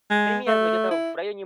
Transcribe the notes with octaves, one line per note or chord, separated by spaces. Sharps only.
G#3
A3
E4